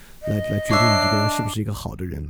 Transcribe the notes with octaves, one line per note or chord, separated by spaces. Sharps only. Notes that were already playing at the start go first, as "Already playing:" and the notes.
D#5
D4 C#5 E5 C7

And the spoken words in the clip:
来来决定一个人是不是一个好的人。